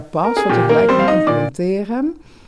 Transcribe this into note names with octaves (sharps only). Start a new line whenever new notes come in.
A#4
G#4
A#2 G4
A#3 A#4
G3 C4 C5
F5
D#4 D#5
A#2 D5 D6